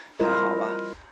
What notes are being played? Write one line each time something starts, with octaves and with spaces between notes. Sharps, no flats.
G3 E4 F4 A#4 C5 D#5